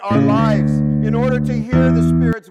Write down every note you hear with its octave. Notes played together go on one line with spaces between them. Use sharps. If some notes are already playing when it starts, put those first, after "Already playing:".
A2 C#3
D2
E2 E3